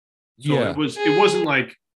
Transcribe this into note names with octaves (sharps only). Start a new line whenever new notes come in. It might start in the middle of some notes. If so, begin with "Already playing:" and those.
G#4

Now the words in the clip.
So yeah. it was it wasn't like